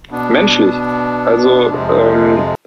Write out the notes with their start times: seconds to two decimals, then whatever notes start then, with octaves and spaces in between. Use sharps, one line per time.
0.09 B2 B3 D4
1.70 F2 C3 F3 G#3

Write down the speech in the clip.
menschlich. Also, ähm,